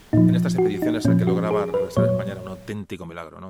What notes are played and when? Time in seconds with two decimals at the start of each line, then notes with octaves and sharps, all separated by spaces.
0.13 A#2 F3 D#4
0.58 F#4
0.82 D#4
1.05 A#2 C#4
1.08 F3
1.27 F#4
1.51 G#4
1.74 B4
1.97 A#2 F#3 C#5